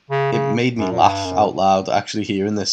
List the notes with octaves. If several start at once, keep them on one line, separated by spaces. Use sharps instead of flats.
C#3
C#3
F#2
A#2
G2
F#2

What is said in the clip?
it made me laugh out loud actually hearing this.